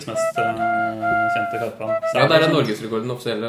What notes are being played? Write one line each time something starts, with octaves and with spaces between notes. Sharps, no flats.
E5
F5
F5
F5
E5
E5
D5
D#5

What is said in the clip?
Mest uh, kjente karpevann. Så Ja, der er sånn- norgesrekorden offisielle.